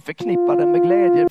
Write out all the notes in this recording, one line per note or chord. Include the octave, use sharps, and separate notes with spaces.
F4